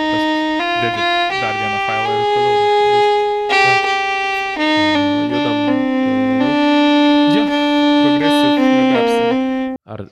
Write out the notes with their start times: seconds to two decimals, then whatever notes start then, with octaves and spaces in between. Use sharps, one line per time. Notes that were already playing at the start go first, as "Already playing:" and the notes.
Already playing: D#4
0.59 F4
0.95 F4
1.32 G4
2.05 G#4
3.50 G4
3.86 G4
4.58 D#4
4.95 D4
5.32 D4
5.68 C4
6.41 D4
7.50 D4
8.22 D4
8.59 C4
8.95 A#3
9.31 C4